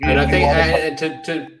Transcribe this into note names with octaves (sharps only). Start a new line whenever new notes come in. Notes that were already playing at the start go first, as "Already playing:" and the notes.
D2 D3 A3 C4 G5